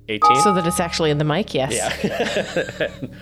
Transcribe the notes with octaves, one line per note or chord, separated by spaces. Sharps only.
G#5 D#6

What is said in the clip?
18? So that it's actually in the mic, yes. Yeah.